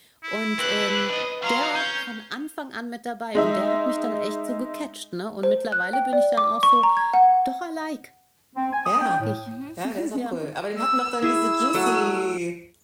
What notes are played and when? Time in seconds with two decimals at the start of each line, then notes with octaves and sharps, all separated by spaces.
0.24 E4
0.59 C4 D4 B4 F#6
1.12 D#5
1.43 F#3 F5 A#5 C6
1.75 C#4 G6
3.35 G#3 D#4 E5
5.43 C5
5.72 F#6
5.93 G5
6.13 D5
6.37 D6
6.63 C#6
6.83 A#5
6.97 G#6
7.13 F#5
8.56 C4
8.73 G#5
8.86 D#6
9.01 G5
9.20 A2
10.78 E6
11.22 E4 G#4 E5 E6
11.74 F#3 A3 F#5